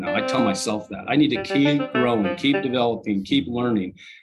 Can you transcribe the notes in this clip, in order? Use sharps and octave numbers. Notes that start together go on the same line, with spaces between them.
D4
C4
G3
G3
D4
C4
A3
F3
G3